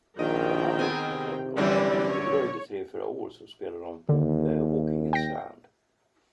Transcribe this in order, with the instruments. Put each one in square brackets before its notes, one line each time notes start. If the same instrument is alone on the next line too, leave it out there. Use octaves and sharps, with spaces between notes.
[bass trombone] A#1 [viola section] D#3 A#4 G5 [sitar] D#5
[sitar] B3 C4 G#4
[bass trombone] C3
[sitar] F#2 D3 D4 [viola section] E3 G3 G4
[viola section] C#5
[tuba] D#2 [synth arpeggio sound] D3
[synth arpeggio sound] G5 A#6